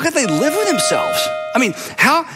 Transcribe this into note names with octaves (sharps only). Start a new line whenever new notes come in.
D#5 F5